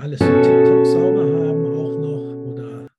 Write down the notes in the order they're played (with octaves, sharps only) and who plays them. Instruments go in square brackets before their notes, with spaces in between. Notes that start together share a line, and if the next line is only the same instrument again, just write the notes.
[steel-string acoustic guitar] B2 C#4 F#4 A4